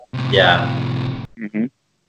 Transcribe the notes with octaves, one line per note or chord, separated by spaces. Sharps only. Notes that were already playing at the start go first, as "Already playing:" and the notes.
A2 C3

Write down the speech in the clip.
yeah. Mm-hmm.